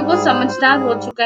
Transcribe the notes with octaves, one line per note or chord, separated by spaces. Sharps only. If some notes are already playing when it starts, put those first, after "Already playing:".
Already playing: G#2 G3
G#4
C5
C5
G#2 G3 G#4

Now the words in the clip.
वो समझदार हो चुका